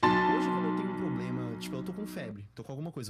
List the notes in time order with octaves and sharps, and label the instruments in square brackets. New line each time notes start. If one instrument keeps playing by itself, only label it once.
[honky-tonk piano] B1 A5 C6 A6